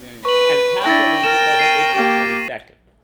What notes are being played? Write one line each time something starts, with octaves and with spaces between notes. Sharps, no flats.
B4 C#6 F#7
D4 E4 G5 A6 A#6
A#4 E7
C7 D#7
A#3 G4